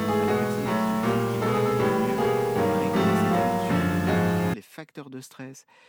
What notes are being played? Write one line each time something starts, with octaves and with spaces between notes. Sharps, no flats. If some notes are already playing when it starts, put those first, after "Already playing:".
Already playing: G#2 E3 A3
G#4
B2 G#3 F#4
A2 F#3 A3
A#2 G3 A#3
B2 G#3 A4
G#4
A4
A2 E3 G3
B2 G3 A#3 G#4
G2 D#3 F#3 A#3
G#2 F3 A3 G4
F#4
G4
A2 F#3 A#3 F4
F#2 D3 F3
G#2 F3 G#3 F#4